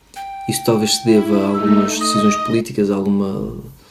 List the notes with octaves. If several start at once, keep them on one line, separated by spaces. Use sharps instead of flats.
G5
E4
A3 D#4 E6
D#5 D#6